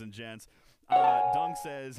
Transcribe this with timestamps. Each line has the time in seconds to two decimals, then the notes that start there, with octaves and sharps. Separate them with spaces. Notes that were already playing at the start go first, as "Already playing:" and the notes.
0.92 F#5
0.96 C#5
1.00 A#4
1.04 A5
1.08 G#5